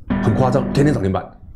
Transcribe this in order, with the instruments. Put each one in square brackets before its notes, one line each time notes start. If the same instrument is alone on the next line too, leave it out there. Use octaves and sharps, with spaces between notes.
[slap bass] D1 G3 B3